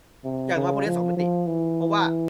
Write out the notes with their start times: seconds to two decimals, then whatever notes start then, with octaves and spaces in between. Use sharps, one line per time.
0.25 C3
0.55 C#3
0.86 F3
1.17 F3
1.47 E3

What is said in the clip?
อย่างน้อยพวกนี้สองมิติเพราะว่า